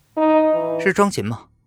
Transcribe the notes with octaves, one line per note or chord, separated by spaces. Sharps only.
D#4
E3